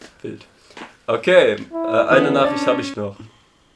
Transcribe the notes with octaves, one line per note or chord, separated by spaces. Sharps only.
E4
D3 E3 B3 D#6
C#4 D4 D5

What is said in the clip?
Bild. Okay, äh, eine Nachricht habe ich noch.